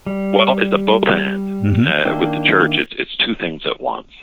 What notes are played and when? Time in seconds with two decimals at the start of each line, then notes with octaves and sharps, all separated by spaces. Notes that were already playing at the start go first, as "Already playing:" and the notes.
0.06 G3
2.05 D#3 A#3 D4 E4 G5